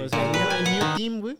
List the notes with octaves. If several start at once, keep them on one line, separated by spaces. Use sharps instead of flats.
A#2
B4
G#5
F#5
D#3